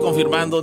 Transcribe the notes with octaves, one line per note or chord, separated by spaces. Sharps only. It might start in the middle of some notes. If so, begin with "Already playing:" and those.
Already playing: G#1 G2 D#3 G4 A#4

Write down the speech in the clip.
confirmando